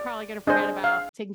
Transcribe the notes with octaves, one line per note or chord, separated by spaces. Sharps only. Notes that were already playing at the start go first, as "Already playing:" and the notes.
Already playing: D5
D4 G#4 C5 D#5
F5